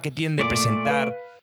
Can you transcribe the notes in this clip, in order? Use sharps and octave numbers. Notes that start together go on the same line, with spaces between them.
A#2 A3 D5 D6
B4 F5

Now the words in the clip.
que tiene de presentar